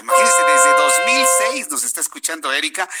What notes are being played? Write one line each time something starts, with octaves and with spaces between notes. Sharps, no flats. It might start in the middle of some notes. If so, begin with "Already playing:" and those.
C5 F5